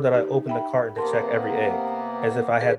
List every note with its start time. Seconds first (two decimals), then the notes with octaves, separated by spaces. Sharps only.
0.15 D#4 G4
0.47 E5 G5 B5
0.96 C3 A#3 B3 A#4 A5 C6
2.60 D3 G#4 B4 C5